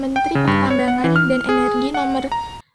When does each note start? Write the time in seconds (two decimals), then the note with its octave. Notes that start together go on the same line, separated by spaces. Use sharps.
0.16 G5
0.35 C#3
0.47 G2
0.70 C#5
0.88 F#5
1.04 E3
1.16 F6
1.49 G#4
1.94 F#5
2.32 A#5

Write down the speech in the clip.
Menteri Pertambangan dan Energi nomor